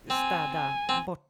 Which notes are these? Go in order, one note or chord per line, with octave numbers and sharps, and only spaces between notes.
C4 G#5
G#5
C4